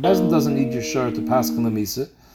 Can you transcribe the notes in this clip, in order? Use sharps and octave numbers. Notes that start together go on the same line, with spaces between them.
A#3 D#4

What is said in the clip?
Bezdin doesn't need your shar to paskin the Misa.